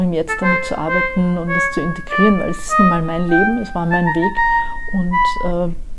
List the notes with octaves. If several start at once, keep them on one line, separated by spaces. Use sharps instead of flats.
A4
C5
C5
C#5
D5
D#5
G5
A5
A#5
A#5
A#5
B5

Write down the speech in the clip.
im Jetzt damit zu arbeiten und das zu integrieren, weil es ist nun mal mein Leben, es war mein Weg und äh,